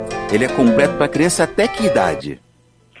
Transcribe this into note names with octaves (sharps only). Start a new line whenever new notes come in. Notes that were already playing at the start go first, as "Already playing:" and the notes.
Already playing: A2 F3 A3
F4 G4
E4 F#4
D#4 F4
B3 C#4
A#3 C4
E4
D#4 F4
F4 G4
G4 A4
A2 F#3 A3 F#4 G#4
G4 A4